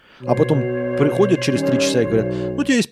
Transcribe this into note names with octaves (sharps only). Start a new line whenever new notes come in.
B2 C5 C#5
D#3 G3 C#4
B1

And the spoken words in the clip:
А потом приходят через три часа и говорят, ну у тебя есть